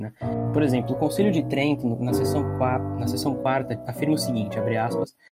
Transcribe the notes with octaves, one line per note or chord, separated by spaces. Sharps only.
A#1 A#2 A#3 D4 E5
E5
C#5
B4
C#5
B1 B2 A#3
G1 G2 D3 G3
B1 B2 G3 B3
B4
C#5
E5
A#2 F#3 C#4 D5
E5
D5
C#5
B4
A#2 F#3 C#4 E4 A#4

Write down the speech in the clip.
Né? Por exemplo, o Concílio de Trento, na seção, na seção quarta, afirma o seguinte, abre aspas,